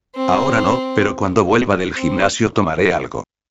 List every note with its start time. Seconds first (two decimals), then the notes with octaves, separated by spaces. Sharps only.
0.16 C4
1.96 C4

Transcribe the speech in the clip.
Ahora no, pero cuando vuelva del gimnasio tomaré algo.